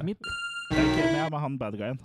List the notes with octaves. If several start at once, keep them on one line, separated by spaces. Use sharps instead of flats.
F6
B1 D#3 B6
E4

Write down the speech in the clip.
Schmidt. Nei, ikke, nei, men han bad guyen.